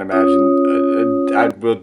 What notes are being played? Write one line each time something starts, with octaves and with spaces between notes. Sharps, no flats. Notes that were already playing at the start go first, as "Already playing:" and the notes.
C#4 F4 C#5 D#6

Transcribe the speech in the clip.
imagine. Uh, uh, I would